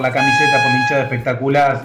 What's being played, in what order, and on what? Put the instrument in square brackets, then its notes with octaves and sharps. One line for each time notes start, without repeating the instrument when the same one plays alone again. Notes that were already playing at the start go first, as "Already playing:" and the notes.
[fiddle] G#5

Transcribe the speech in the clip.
la camiseta, por la hinchada espectacular,